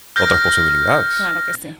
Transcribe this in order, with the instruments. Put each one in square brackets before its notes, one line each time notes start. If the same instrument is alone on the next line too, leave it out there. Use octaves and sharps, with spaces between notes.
[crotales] F6 G6 A#6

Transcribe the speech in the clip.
otras posibilidades. Claro que sí.